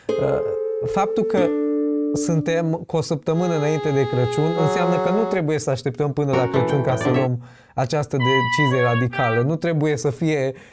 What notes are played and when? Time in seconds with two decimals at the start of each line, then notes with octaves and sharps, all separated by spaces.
0.09 G#4 A4 C5
1.37 D4
3.33 G#4
4.56 F#3
6.33 C#4 F#4 A#4
6.54 E3 A3
6.70 G5
6.89 A2 G5
7.01 D3 D5
7.14 C#5 E5
8.20 B5
8.71 C#5
9.12 G4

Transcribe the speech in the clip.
Uh, faptul că suntem cu o săptămână înainte de Crăciun, înseamnă că nu trebuie să așteptăm până la Crăciun ca să luăm această decizie radicală. Nu trebuie să fie